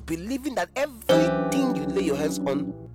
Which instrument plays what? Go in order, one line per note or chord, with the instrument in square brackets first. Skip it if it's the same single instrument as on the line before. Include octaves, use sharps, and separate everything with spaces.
[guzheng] E3 G4 [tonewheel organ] F#3 C#4 D4 [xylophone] C5